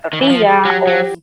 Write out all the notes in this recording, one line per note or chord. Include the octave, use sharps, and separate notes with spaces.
D#3
E3
F3
G#4
F#3 G4
F#3